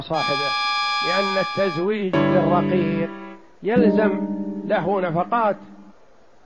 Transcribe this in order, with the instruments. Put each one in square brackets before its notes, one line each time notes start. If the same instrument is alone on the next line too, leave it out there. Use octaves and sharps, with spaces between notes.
[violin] G#5 D6
[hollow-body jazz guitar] G2 D3 [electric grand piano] G3 E4 C#5
[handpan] G3 G#3 D4 D#4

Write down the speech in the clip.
صاحبه لأن التزويج للرقيق يلزم له نفقات